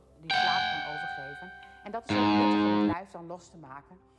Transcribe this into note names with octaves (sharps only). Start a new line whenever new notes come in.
F#5 G5
G#2